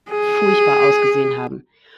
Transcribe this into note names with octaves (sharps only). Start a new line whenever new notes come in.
G#4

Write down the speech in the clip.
furchtbar ausgesehen haben.